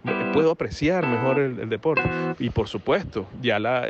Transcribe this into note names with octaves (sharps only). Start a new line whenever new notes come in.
G3 B3 E4 G4 C5
B3 E4 A4
E3 B3 F#4 C5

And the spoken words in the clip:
puedo apreciar mejor el, deporte. Y por supuesto, ya la...